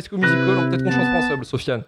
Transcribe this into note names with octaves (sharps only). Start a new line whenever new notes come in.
C3 E4 B4 F#6 A#6
B3 A5